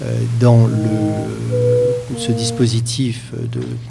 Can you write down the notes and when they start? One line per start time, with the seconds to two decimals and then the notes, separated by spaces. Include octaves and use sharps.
0.65 D#3
1.51 B4
2.12 A#3